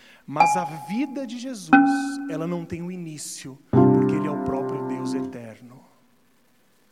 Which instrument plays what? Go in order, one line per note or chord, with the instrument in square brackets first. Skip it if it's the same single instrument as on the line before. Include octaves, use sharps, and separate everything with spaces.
[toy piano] G#5
C#4
[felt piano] C3 G3 D4 F4